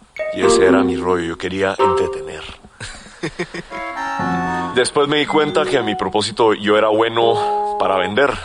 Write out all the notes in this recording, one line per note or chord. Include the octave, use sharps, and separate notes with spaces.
D#5 C#7
A#3 F4 G4 A#4 D6
C4 F#4
G4 C5 A#5 C6 D6 E6
E4 C#5 F5
C#4 G5 A5 A#5 E6
F2 F#4 A5
D#4
G3
F#4
F#5
G#3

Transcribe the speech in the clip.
Y ese era mi rollo, yo quería entretener. Después me di cuenta que mi propósito, yo era bueno para vender.